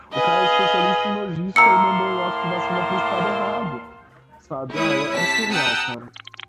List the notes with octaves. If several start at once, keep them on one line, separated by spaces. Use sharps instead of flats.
G#4 B4 D#5 F5 G#5
A2 A#3 F5 A5 A#5 C6 E6 C#7
G#3 E4 C#5 D#6
C3 A5 B6
F#5 G5 A5 A#5 D#6 E6